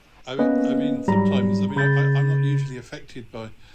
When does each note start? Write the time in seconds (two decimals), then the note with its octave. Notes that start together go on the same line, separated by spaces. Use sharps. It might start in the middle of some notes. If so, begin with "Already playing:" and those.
0.38 A#3 B3 C#4 B4 D#5
1.08 G#2 F#3 G3 G4 A#5 B5
1.76 C#3 B5 G6 A6